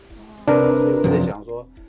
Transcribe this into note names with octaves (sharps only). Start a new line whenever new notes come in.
C3 D4 A#4 B4
F#2 C3 F3